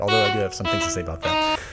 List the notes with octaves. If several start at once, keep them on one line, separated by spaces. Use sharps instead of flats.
F#4
E4
D#4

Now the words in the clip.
Although I do have some things to say about that.